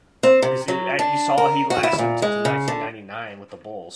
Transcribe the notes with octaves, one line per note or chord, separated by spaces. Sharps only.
C4
C3
F#3
D4
A#4
F#4
E4
A#2
G#3
C#3
D3